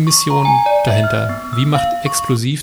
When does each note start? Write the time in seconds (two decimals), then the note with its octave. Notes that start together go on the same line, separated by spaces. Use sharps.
0.07 C#6
0.30 A#5
0.45 G#5
0.66 D5
0.87 E5
1.04 F6
1.29 B3
1.53 E6
1.74 F5
2.06 C#6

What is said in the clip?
Mission dahinter? Wie macht explosiv